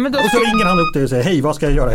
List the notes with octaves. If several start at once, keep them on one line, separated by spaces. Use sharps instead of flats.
A5
G#5
C#6
G#5
D#6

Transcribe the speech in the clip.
Men då och så ringer han upp dig och säger hej, vad ska jag göra